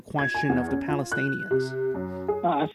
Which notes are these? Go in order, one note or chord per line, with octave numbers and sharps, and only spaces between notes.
G#6
G#5
E2
C#4
F4
F#6
C3
F#2
G#4